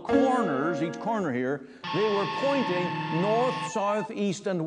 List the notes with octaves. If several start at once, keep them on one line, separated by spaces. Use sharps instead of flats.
A#3 C#4
D#3 F3 A5